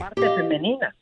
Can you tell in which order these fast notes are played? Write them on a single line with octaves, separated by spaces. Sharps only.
G4 F5 D#5